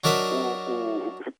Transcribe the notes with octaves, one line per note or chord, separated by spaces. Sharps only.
F#3 D4 A#4 D#5 E5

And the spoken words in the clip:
o, o,